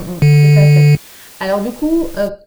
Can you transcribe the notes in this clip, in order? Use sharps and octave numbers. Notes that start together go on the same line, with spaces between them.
D3